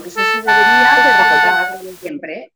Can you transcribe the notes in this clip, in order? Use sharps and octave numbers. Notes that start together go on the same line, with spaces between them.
A4
F#5 A5